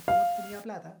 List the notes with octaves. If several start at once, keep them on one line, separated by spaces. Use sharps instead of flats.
F5